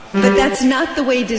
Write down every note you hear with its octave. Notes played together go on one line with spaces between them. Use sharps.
G3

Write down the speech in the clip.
But that's not the way